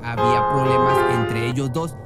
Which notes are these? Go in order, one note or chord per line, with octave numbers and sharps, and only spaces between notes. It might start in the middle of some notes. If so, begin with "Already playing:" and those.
F3 G#4 C5
G#3
C3
C3 G#4 C5
F3
G4
G#3 F4
G#3 F4
A#2